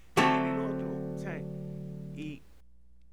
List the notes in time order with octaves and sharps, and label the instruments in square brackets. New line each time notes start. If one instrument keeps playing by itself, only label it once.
[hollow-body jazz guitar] D3 F#3 A3 C4 A4 E5